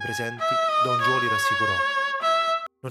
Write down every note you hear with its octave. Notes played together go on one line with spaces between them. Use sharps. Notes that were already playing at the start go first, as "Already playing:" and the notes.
Already playing: G#5
E5
D#5
C#5
E5